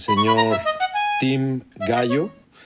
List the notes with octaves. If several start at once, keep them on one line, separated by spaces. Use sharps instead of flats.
B5
C#6
B5
A#5
E5
D#5
F#5
G#5
E5
D#5
C#5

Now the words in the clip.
señor Tim Gallo,